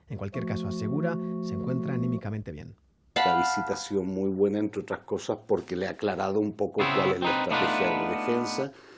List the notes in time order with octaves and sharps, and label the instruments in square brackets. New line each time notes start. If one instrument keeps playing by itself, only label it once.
[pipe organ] F3 A3 F#4
[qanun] F5 F#5 A5 B5
[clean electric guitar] C#3 B3 C4 E4
C4 D#4 B4
A3 B3 D4 D#4 F4 B4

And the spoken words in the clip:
En cualquier caso, asegura, se encuentra anímicamente bien. La visita ha sido muy buena, entre otras cosas, porque le ha aclarado un poco cuál es la estrategia de defensa.